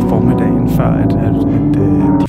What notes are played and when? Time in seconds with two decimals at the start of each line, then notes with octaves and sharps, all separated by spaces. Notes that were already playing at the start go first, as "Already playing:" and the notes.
Already playing: A1 F#3 B3
0.12 A1
0.26 B3
0.33 A1
0.54 A1
0.74 A1
0.95 G2
1.15 A1
1.36 D3
1.57 D3
1.77 G3
1.99 F#2